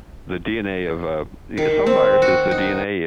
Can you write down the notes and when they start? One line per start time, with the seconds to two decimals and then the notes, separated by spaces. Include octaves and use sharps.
1.57 D#3
1.86 C4
2.22 F#4
2.51 D#4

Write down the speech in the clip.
the DNA of a some viruses, the DNA,